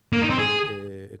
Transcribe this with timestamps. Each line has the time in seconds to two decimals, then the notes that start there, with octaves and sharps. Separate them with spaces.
0.13 A#3
0.21 D#4
0.30 C4
0.39 G#4